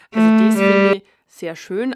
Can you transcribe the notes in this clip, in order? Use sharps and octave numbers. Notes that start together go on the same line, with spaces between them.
A3
G3